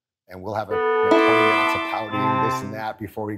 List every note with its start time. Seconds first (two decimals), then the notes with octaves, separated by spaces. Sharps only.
0.71 B3 A4
1.11 E4 E5 C6 D6
1.58 A5
2.11 C3 C4